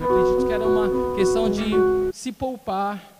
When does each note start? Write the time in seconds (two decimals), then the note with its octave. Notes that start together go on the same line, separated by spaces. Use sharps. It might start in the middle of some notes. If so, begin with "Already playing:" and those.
Already playing: B3
0.09 F#4
0.37 B3
0.65 F#4
0.92 B3
1.19 F#4
1.46 G#3
1.72 F#4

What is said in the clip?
Eu acredito que era uma questão de se poupar